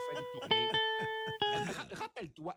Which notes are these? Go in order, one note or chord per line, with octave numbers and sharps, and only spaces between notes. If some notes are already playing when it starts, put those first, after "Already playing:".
Already playing: B4
A4
A4
G#4